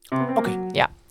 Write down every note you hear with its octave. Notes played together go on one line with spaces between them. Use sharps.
C3
B3
C4
A#3
F#3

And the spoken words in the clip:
Okay.